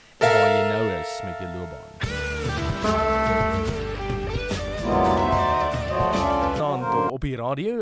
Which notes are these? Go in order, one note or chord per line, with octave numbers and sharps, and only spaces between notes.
A4 A#4 E5 F5
A3
F#3 G#3 A#3 B3 E4 F4
D#4 F#4 C5 E5
F3 A3 F#4 C5 C#5 D#5
C#4 F4 A4 D5
F#3 F#4
F#2 D3 A#3 A#4 C5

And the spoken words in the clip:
en waar jy nou is met jou loopbaan. Dan op op die radio.